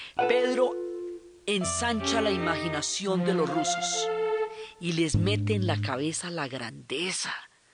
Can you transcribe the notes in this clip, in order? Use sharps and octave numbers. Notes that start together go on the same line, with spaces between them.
F4 A4 B4 F#5
F2 D5 E5
C#4 G4 A4
D#4
F3
F5
A4
G#2 D4